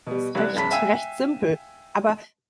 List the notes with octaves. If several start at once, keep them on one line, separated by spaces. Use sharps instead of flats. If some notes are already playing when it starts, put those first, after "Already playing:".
B2 G3
C2 C3 D5 F#6
E1 F#2 A5 B5 B6
E5 F5 G5 G#5 E6